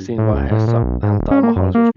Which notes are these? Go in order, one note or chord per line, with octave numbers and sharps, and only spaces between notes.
A2
C#2
A2
A#2
B1
G#2
D#1
C#4
A#3
F#2
A#3